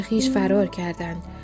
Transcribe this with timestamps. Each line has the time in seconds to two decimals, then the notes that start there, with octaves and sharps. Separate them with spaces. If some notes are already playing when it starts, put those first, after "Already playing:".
0.19 C4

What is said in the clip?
خیش فرار کردند